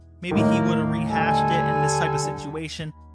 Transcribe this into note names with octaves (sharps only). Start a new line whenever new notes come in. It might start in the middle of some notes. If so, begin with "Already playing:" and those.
A2 D#3 A#3
D3 G3 A4 G#5